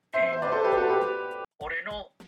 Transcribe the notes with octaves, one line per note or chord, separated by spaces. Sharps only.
C5 E5
C5 E5
B4 D5
A4 C5
G4 B4
F#4 A4
G4 B4